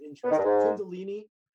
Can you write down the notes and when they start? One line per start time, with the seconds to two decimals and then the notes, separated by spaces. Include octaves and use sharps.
0.24 B3
0.31 D#3
0.37 G2
0.44 G#2